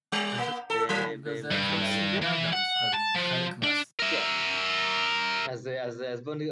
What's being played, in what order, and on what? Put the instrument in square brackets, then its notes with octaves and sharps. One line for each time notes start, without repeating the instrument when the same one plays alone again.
[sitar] G3
A#3
A4
F#3
[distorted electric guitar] G2
E3
F#5
A5
F3
D4
A#4 E5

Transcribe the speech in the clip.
אני חושב אה, שבגלל זה הביאו את. סטיבן אדמס, חלק- חלק מה... כן. אז, אז, אז בואו